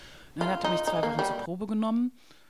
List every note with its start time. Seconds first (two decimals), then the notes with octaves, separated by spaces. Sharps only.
0.41 F4
0.64 D#4
0.87 D#4
1.03 A#3
1.19 G3